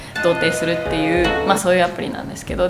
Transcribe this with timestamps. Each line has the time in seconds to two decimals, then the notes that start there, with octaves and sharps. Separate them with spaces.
0.16 F4 D#5 A5 F#6
0.51 B4
0.86 C#3
1.24 D#4 F#4 A4